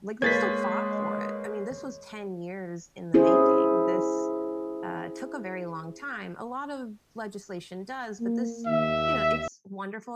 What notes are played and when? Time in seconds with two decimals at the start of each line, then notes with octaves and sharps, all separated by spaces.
0.22 G#3 A#3 G#4 B4 C#5 G#6 A6 B6
3.14 C#4 E4 G#4 C5
8.20 A#3
8.67 D#2 E5